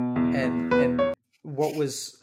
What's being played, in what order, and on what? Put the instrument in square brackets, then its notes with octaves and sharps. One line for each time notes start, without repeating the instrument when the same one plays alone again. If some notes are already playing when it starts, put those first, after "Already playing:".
Already playing: [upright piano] B2
E2
E2
E2 B4
C#5